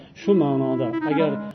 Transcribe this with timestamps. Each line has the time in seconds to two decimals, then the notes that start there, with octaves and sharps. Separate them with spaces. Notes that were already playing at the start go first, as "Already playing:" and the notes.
0.22 E4
0.92 E4
1.00 D#4
1.10 C#4
1.19 G3
1.27 G#3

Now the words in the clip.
shu ma'noda agar